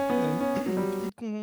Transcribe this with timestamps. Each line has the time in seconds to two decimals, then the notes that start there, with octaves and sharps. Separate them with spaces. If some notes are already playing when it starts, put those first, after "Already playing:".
Already playing: C#4
0.10 B3
0.40 C#4
0.66 F#3
0.77 G3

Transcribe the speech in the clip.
Euh, petite